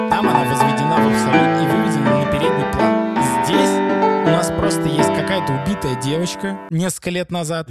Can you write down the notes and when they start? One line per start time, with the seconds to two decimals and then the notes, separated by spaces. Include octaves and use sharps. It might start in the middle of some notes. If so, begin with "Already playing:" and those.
Already playing: A3 B4
0.11 A5
0.24 B2
0.35 A5
0.60 A3 A5
0.97 A2
1.33 E3 G5
1.70 A3
2.06 G2 D5
2.24 D5
2.43 G3 B4
2.61 G4
2.79 A3 E4
3.16 E2
3.53 G3 D4
3.89 G3
4.02 A4
4.26 E3 E4
4.63 E3
4.99 G2 E4